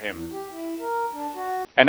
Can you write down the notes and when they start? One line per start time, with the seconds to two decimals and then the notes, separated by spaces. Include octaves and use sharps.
0.05 E2
0.32 G4
0.51 E4
0.80 A#4
1.13 D4
1.35 F#4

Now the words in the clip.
him. And